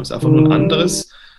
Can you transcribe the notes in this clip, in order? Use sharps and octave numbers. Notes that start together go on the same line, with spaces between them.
D#3
G3